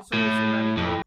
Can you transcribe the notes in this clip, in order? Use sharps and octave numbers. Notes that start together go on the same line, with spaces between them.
A2
F2